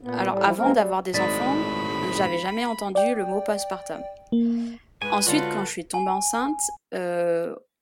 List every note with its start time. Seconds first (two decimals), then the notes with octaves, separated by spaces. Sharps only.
0.03 A#2 B3
0.29 A2 G3
0.44 F3 E4
0.58 D#2 E3 G#3 A#3 C4 A#4
0.75 G3
1.14 G#1 A2 G#3 D5 B5 A6 B6
2.95 D5 G5
4.32 A#3
5.02 G#2 B4 G#5
5.27 D3 F#3 G#3 F4 F#4 A4
5.94 G#5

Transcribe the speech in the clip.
Alors avant d'avoir des enfants, j'avais jamais entendu le mot postpartum. Ensuite, quand je suis tombée enceinte, euh,